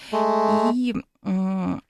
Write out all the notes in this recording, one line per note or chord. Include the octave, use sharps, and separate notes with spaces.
G#3 A3